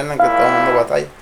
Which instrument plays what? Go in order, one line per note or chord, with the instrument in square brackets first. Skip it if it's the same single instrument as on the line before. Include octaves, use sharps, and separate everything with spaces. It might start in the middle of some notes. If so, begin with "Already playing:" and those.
[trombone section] G#1 A#2 E4 [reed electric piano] F5